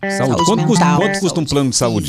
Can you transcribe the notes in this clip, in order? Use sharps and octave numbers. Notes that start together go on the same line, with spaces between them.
G3
B5
D#3
F3
G3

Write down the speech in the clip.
Saúde quanto, custa, mental, quanto custa um saúde plano de saúde?